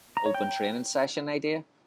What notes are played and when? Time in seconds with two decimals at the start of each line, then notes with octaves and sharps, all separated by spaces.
0.17 A#5
0.26 C#5
0.34 G5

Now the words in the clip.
open training session idea